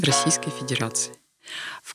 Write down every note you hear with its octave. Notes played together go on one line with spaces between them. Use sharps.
B2 A4 C#5 F5